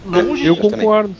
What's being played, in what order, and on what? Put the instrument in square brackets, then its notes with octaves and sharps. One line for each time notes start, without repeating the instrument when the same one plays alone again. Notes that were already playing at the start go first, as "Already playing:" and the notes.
[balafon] F4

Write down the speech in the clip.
Longe, Eu de, concordo.